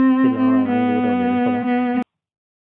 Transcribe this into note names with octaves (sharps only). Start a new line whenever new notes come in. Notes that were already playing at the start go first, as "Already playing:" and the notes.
Already playing: C4
C4
B3
B3